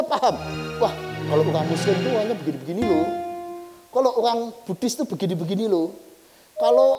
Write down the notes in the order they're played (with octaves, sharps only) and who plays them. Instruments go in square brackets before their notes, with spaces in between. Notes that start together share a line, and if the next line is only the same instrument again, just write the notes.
[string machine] D#2 D#3 D#6 F6
F#4
A2 D#3 A#5
B2 F3 G4 F#5 G#5 F6
D#4
[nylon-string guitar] F4
[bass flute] D#5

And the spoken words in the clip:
paham. Wah, kalau orang Muslim tuh hanya begini-begini loh. Kalau orang Buddhis tuh begini-begini loh. Kalau